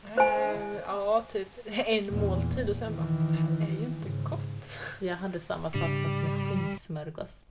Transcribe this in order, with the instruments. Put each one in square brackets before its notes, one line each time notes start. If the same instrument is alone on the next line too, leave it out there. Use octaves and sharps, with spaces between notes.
[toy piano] C5 G#5
[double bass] E2 A#2
D#3 E3
G#2 C#3
[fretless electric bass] G#2 C#3 D4 [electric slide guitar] G3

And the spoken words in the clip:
Eh, ja, typ en måltid och sen bara, fast det här är ju inte gott. Jag hade samma sak fast med skinksmörgås.